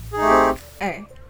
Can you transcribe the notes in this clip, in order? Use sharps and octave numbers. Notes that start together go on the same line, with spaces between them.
A3 C4 D#4 G4 G#4